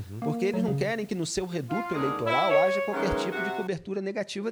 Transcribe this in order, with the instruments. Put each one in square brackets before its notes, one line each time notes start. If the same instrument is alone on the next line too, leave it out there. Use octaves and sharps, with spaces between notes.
[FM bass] A#3
F#3
C#3
[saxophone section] F4
D#2 D3 G#3 G#4 A#4 D5
E4
C#5
D#3 E3 F#3 G#3 B3 C#4
C3 F#4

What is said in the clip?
porque eles não querem que no seu reduto eleitoral haja qualquer tipo de cobertura negativa